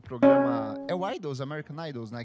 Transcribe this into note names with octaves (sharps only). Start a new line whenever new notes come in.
C#4